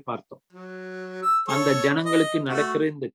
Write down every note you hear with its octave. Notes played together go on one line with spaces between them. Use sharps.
F#3
E6
A4 C#5 C#6
D#5
A3 F#4